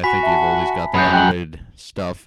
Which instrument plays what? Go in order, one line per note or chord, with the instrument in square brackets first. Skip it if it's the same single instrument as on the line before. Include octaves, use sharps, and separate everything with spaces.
[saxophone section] F#4 [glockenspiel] G#5 B5 B6
[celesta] E5 A5
[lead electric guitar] F#2 [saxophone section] G#4 B4 C#5 [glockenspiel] B5 G6
[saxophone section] G#3 [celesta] G5 [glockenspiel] F#6 F#7